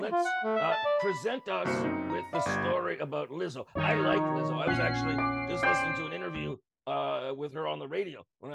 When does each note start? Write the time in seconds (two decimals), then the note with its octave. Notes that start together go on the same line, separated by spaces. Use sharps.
0.11 F4
0.25 F#5
0.43 A3
0.56 E5
0.71 A5
0.85 D5
1.00 B5
1.64 G1 C2 A#3 F#4 C5 C#7
1.84 F#2 C4 D#4
2.10 A#5
2.33 D5 E5 F5 B5
2.46 G1 G3 G#6
3.75 G2 D#3 D#4 C#5
4.11 F3
4.67 A#1 E2 C#4 F#5 C7
5.18 D6
5.63 C5 D5 G5
6.35 D2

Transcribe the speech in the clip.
let's uh, present us with the story about Lizzo. I like Lizzo. I was actually just listening to an interview uh, with her on the radio when